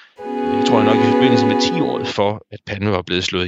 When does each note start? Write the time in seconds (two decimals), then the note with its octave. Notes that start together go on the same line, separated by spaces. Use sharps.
0.23 B3 C#4 F#4 G#4 B4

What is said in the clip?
øh, jeg tror nok i forbindelse med 10 året for, at Palme var blevet slået